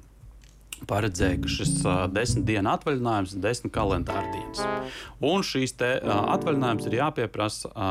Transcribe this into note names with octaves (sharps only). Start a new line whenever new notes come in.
A1 D2 D3 C#4
D#1 D3 F3 C#4
G2
A#1 G#2 B2
G#1 D2 C3
C#4 E4 G4 A4 B5
C3 G#3
A#2 D3 G3